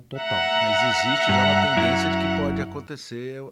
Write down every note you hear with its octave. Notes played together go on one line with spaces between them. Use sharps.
E5 F#5 A#5
G2
F#2 E4